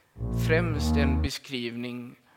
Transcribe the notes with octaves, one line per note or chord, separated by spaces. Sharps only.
A#1
D#2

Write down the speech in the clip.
främst en beskrivning